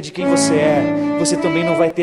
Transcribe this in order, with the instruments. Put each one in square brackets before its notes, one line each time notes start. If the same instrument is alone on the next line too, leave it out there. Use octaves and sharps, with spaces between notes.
[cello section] A2 E3 G3 C#4
D4
D4
E4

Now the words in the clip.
de quem você é, você também não vai ter